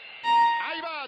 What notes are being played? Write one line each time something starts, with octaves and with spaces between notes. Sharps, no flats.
A#5